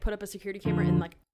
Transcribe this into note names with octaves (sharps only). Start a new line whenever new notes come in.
F2 D3 F3